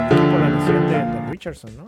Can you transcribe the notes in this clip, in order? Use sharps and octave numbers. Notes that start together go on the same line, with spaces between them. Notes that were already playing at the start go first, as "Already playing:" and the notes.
Already playing: D#2 E5
D3 F3
D#2
D3 F3
A#2 F5